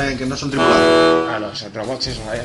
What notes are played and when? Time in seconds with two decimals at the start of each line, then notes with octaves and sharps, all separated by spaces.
0.58 E2 B2 E3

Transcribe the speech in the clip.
eh, que no son tripulados A los robots ahí.